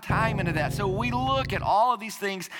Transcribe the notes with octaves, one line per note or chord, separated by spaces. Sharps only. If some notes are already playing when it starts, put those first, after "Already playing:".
E1 A#1 E2 C#3